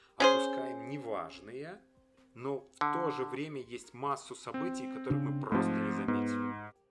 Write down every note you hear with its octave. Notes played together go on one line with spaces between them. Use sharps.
C#4 G#4 C5
D3
C4
C#3 D4
G#2 F3 A3 C4
G#2 B3